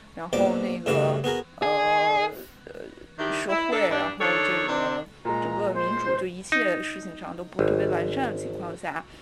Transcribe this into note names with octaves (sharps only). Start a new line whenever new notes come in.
A#1 B2 F3 D5 D6
G2 C#3 A3 F#4 F5
B3 F#4 G#4 A#4
G#4
D#3 D4 E4 G4
E4
D4 D#4 A4
G2 G3 D4
D#3 D4 A4 C#5
C3 C4 D4
A#2 G#3 A#5
C5
D#4
G#1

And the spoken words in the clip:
然后那个呃呃社会，然后这个整个民主，就一切事情上都不是特别完善的情况下，